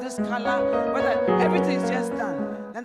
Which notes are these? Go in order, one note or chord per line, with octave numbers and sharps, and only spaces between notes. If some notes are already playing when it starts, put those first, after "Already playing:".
Already playing: B3 E5
G#3
C#4 C#5
B4
A#3 D#5
D#5
B3 C#5
B4
F#3 G#4
A#4
C#4 B4
A#3
C#4
G#3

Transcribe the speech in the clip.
this color. Whether everything is just done. Then